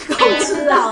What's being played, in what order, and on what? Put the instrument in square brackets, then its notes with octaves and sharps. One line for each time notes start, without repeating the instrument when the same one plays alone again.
[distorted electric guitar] B3 [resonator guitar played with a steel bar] C4 D4
[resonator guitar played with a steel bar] C#4 D#4
C#4 D#4
D4 E4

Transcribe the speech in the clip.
公尺的